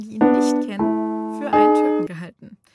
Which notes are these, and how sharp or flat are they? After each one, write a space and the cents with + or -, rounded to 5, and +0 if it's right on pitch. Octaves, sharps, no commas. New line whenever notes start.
B3 +0 D4 +0
A3 -20 E4 +0
D#4 -35 G#4 +25